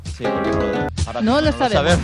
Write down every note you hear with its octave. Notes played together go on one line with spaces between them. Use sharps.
G#3 C4 C#4 G4
E4 G#4
B4
B3 D4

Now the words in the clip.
Sí, porque no lo, ahora No lo sabemos sabemos.